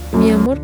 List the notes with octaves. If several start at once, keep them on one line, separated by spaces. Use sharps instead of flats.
F#2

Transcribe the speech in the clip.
mi amor